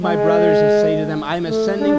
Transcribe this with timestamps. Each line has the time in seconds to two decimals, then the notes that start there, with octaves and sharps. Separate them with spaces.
0.03 G#3
1.45 A3
1.80 D4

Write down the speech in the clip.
my brothers and say to them, I am ascending